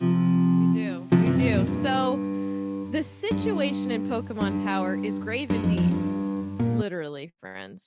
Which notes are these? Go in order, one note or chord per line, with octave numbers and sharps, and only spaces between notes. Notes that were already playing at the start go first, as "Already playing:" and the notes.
Already playing: C3 F3
C3 F3
G2 C3
G2 C3
F2 A#2
G2
G2
G2
G2
F2
F2
G2
A#2